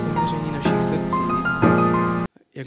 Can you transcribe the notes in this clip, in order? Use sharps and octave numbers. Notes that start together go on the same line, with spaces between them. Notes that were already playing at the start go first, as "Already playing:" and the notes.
Already playing: A#2 F3 G#3
A#5
C3 F3 G#3
C6
D#6
F6
A#2 F3 G#3 D#6
D#6
C6